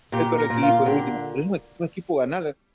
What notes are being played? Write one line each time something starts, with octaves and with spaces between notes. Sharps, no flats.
A#2 G4
A#4
A#2
F4
D3 G4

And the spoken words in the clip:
el peor equipo, el último, pero es un, equipo ganar.